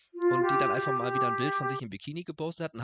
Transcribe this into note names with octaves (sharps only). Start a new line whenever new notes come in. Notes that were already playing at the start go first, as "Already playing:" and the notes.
F4
G4
G4